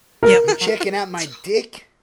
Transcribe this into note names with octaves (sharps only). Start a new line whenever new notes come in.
A#4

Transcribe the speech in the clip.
Yep. checking out my dick.